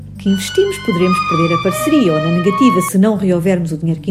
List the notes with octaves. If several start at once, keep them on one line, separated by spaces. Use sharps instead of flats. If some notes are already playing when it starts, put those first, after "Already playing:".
F#6
C6
D#6
D6
D#5
D#5
C#6